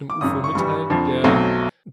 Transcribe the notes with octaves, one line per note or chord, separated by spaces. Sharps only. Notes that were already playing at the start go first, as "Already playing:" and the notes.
D6
G#1 F#2 C#3 D#6
C#6
G2 E3 G3 C#6
F2 D3 F3
B1 B2 F#3 A3 C4